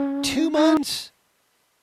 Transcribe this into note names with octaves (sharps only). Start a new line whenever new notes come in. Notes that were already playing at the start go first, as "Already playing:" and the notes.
Already playing: C#4
D#4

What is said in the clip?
two months.